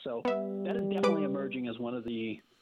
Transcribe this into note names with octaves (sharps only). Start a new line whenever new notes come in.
G3 B3 E5
G#3 B4 D6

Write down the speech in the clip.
So that is definitely emerging as one of the